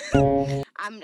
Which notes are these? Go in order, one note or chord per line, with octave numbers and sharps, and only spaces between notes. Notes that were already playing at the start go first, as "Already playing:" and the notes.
C#3